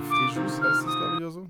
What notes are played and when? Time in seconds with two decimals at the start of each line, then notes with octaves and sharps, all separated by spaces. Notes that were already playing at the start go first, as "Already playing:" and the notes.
Already playing: A#2 D3
0.10 D6
0.36 C3 D#3
0.62 F6
0.87 D#6